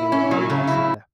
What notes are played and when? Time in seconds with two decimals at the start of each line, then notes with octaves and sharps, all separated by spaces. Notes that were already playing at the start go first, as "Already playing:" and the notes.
Already playing: E4
0.12 C#4
0.31 F#3
0.50 C#3
0.67 E4